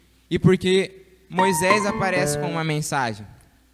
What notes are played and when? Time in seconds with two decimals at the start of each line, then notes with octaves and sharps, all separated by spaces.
1.39 A#5
1.70 C6
1.89 A3
2.16 D3